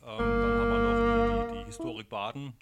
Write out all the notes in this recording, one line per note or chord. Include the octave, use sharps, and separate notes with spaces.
G1 A#3
E4